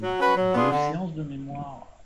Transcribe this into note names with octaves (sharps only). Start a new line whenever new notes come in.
F#3
C#4 F#4 B4
F#3
B3 D4 F4 G#4
D3